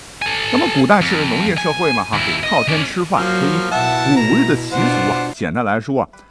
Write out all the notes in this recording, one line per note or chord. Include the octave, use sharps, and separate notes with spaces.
A4 G#5
F2
G#5
D#2 E4
D#5
C#4 D5
F3 F#3 A#3 F6
B2 E4 E5 F#5 A5
A#5
B2 D4 F4 C5 F#5